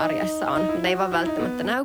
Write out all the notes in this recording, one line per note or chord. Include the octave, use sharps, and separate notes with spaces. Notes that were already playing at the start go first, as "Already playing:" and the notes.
Already playing: D#4
D#4
E4
F#4
E4
D#4
B3